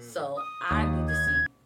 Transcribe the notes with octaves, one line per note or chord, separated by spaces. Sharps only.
D#6
D#2
G#6